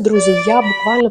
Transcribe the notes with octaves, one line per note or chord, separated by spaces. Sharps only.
D5
B5